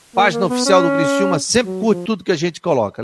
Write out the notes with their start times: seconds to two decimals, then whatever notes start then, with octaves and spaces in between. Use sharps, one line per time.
0.16 A#3
0.33 A#3
0.49 B3
0.66 C#4
1.65 F#3
1.90 F3